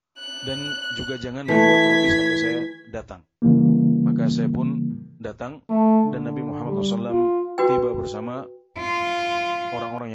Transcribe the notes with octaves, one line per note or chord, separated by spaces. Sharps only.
F#6
E3 A3 G#6 B6
C#3 E3 G3 A#3
A3
D3
G3
F4
F#4 B4 G5
F4